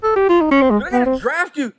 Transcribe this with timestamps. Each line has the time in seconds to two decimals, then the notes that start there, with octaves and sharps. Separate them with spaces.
0.03 A4
0.16 G4
0.29 F4
0.41 D#4
0.51 C#4
0.62 C4
0.70 G#3
0.93 B3
1.06 C4